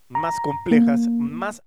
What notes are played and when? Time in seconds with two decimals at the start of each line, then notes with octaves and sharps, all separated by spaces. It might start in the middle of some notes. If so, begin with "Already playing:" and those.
0.15 A#5
0.71 A#3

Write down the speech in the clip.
más complejas, más